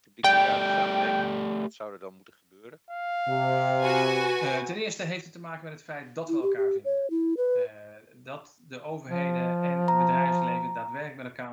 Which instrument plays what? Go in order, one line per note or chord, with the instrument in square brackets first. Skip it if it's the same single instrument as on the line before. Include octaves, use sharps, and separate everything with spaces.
[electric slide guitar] A3 G4 D5 [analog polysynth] G5
[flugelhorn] F5
[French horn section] C3
[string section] F#4 B4 G#5
[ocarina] E4
G4
G4
C#5
E4
B4
[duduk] F3
[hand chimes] A#5